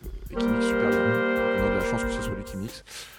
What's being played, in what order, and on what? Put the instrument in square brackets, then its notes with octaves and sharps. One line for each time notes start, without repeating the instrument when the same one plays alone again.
[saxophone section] G3 A#4 [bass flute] A#3 [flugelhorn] C5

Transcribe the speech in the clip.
et qui mixe super bien. Mm. Donc on a de la chance que ce soit lui qui mixe.